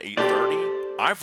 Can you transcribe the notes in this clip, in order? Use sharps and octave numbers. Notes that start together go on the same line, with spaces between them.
G4 A4 C5 D5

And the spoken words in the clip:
8.30, I've